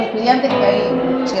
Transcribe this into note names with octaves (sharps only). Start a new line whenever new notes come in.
A1 G#3 B3
C4